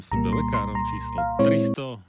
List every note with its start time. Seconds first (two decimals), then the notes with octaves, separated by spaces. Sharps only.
0.12 C2 A#2 G3 A#3 A#5
0.33 C6
0.54 C6
0.75 A#5
1.18 F5
1.39 A#2 G#3 C4 E4 C#5